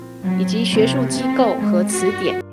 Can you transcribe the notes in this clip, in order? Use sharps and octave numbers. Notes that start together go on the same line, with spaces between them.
F#3
C3
C4
G#3
F#4